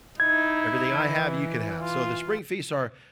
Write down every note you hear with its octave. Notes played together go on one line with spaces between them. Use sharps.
D#4 E4 G#6
E3
F4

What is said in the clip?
Everything I have, you can have. So the spring feasts are